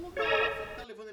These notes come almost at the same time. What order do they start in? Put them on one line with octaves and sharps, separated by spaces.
C#5 A4 A#5 G#5 D#5